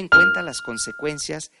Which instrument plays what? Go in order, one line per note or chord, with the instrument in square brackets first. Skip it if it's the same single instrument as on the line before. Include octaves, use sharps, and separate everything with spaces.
[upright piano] F6